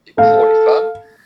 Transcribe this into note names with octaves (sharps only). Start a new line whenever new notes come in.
A4 F5